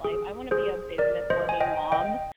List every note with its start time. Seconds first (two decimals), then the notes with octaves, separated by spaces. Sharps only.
0.04 G#4
0.51 G#4 C5
0.98 A#4 D5
1.30 C5 D#5
1.49 G#5
1.60 D#5 G5
1.92 D#5 G5